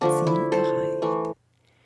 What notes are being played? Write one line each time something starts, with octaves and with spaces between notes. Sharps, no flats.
D3 F3 A3 D4
E4
A4 C5
E3 A3